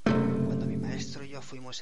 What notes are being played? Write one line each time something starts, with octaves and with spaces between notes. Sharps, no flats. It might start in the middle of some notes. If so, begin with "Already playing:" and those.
F#1 C3 A3